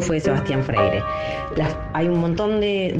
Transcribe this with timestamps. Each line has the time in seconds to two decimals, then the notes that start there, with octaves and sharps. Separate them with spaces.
0.24 G3
0.76 C#5 D#5 G5 D6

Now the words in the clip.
fue Sebastián Freire. Las- hay un montón de,